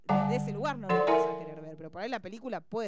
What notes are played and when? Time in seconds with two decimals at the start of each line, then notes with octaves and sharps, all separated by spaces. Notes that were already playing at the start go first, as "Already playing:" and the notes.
0.09 D3 G3 F5 F#5 A5 A#5
0.89 F3 A4 D5 F#5 C6
1.07 E4 A#4 E5 G#5 A#5 C6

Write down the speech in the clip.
Desde ese lugar no lo vas a querer ver, pero por ahí la película puede